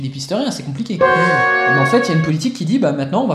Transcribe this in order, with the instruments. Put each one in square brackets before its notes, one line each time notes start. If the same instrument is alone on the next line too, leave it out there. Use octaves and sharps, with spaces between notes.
[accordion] A#3 F#4 [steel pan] C5 [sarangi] C#5